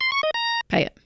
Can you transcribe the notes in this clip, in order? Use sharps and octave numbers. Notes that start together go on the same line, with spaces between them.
C6
C#6
D#5
A#5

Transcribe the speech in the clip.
Pay it.